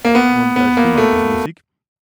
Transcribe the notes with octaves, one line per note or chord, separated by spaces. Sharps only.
A#3
B3
B3
A#3
A3